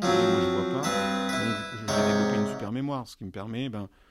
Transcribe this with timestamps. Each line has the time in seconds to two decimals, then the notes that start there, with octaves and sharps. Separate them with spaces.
0.02 F3 F#3 C4
0.83 G2 C4 B4 A5
1.29 E4 B4
1.88 G#2 C3 C#5 G5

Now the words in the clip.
Vous voyez, moi je vois pas. Donc j'ai développé une super mémoire, ce qui me permet ben,